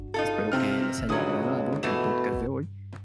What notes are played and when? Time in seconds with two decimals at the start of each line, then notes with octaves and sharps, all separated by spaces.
0.14 D#4 F4 A4
0.52 C3 C4 F6
1.09 C#2 D3 E3 F#3 D#6
1.83 B2 E3 A3 E7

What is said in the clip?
Espero que les haya agradado el podcast de hoy.